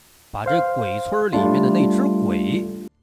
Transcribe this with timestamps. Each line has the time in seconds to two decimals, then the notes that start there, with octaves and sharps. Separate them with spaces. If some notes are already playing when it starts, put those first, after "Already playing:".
0.46 C5 F5
1.33 G3 A3 D4 F4